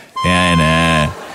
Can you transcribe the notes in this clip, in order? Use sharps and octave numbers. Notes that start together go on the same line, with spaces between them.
C6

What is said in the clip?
Yani